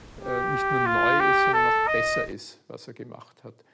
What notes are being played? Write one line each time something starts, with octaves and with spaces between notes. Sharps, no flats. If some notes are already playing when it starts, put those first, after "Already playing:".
G4
F4
G4
A4
D#5